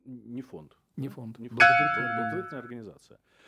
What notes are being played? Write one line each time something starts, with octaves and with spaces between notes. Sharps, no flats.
F5 E6 F#6 G#6 C#7 D#7